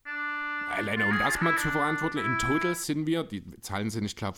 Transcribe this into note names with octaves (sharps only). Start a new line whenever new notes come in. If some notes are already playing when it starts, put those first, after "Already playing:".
D4
F4
G#4
F4
D4
E4
D4
E4